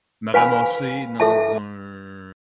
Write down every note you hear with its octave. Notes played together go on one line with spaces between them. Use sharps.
B4 F5 G#5 B5
A4 E5 A5